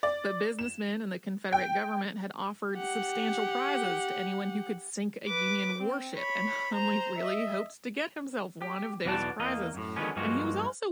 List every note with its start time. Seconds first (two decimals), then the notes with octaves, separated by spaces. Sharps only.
0.03 D5
0.59 E7
1.53 G5
2.74 G4 F#5
5.26 B4 D6
5.78 C4
6.15 C#5 B5
6.73 C5 A#5
7.18 D#5 E5
8.62 G4
9.05 B1 E2 E3 F#4 D5 A5
9.40 E2 A#3 D#5
9.74 F#2 A2
9.96 D3 D#3 F3 G#3 B3 C#4
10.16 G2 F3 G#3 A#3 F#4